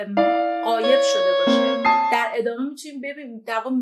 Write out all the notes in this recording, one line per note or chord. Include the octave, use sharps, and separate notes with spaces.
E4 D5 F5
C#5
A#3 C4
A5 D#6 C7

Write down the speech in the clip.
قایب شده باشه. در ادامه می‌تونیم ببینیم در